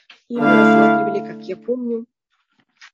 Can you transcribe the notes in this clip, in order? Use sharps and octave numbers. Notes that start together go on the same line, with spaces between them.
D3 A3 E4 F5